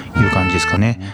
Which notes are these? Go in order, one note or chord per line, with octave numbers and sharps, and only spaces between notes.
A#4
A4